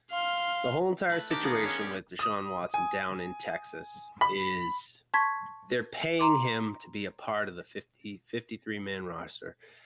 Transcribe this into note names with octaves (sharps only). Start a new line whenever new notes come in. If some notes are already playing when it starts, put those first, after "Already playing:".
F5 C6 F6
A3 B4
D#3 C4 D4 G4 A4 G5
G#3 A#3 B3 G#4 A4 F#5
C#4 C#5
G4 G#4
D#6
G#5
B5
A5 C6 C#6 G#6 B6
A#5 C6 D6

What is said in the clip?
The whole entire situation with Deshaun Watson down in Texas is they're paying him to be a part of the 50, 53 man roster.